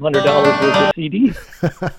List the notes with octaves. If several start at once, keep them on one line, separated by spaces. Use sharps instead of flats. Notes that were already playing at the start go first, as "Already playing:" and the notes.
G3
A3
D4
D#4
G3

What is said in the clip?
hundred dollars worth of CDs.